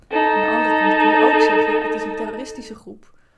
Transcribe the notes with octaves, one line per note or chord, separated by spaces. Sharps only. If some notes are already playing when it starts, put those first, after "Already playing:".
D#4 A4